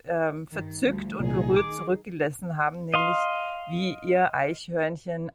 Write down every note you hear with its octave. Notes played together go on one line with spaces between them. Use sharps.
G2 D#3
D2 F3 G3
C2 A#2 D#3 D#4 G#4
D6
D#5 F5 C6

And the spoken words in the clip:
ähm, verzückt und berührt zurückgelassen haben, nämlich wie ihr Eichhörnchen